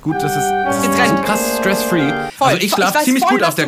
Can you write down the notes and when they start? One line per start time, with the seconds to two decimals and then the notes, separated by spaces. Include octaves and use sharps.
0.11 G2 G4 F#5 G5
0.65 G2 C#4
1.22 A3 A#3 D4 G#4 C5
1.98 D3 A#3 G4 G#4 F5 G5